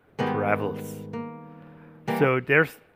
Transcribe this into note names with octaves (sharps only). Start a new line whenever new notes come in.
G#2 D#3 G3 B3
A#3
E3 G3 A#3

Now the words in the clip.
travels. So there's